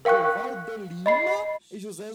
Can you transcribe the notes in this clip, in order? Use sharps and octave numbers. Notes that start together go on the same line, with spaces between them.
A#4 F5 G5 C#6 F#6
D#5 B5 C7